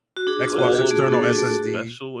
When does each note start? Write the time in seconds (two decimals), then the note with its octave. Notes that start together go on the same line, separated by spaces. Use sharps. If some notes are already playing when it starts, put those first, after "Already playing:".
0.17 F#4
0.27 D4 G#4
0.43 F4
0.59 F4 F#4
0.75 F4 G#4
0.91 A3 G#4
1.07 D4
1.12 A4
1.23 D4
1.39 A3
1.54 F#4